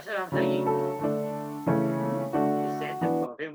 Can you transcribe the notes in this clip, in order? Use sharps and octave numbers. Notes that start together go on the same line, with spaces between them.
C#3 F#3 A3 D4
A4
D3 A3 D4
C#3 E3 A3 C#4
D3 A3 D4 F#4
E3 B3 D4